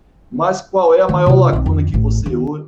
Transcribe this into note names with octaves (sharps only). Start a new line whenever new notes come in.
D#3
C3 F4
B1 C4
F2
A1
D#2